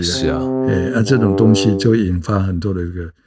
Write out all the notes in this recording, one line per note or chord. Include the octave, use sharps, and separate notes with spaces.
C3
G2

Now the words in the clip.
是啊，哎，那这种东西就会引发很多的一个